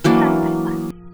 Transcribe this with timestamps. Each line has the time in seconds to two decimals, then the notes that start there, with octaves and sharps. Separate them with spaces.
0.04 E3 F#3 A#3 D4